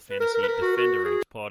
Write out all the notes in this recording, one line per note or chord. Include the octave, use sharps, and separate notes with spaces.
B4
A#4
A#4
B4
A#4
F#4
F#4
G#4